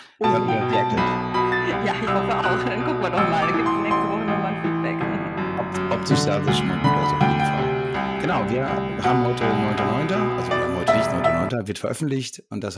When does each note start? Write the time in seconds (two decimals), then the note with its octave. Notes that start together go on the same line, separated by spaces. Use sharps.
0.24 B2 A5
0.48 G5
0.61 B2
0.73 A5
0.97 B1 B5
1.34 B2 B5
1.52 A6
1.71 C2
2.07 C2 E6
2.44 B2 F#6
2.80 B2
3.17 A1 E6
3.42 D6
3.54 E3
3.66 C6
3.90 A1 C6
4.28 A1
4.64 E3
5.01 G1
5.37 F#2
5.74 F#2
6.11 D3
6.48 D2
6.84 D3 B5
7.03 B5
7.21 D2 G5
7.39 G5
7.58 C3
7.94 C2
8.31 C2
8.68 C2
9.04 B2 F#5
9.41 C2
9.77 C2
10.15 B2
10.51 B2 D5
10.88 E1 E5
11.24 E5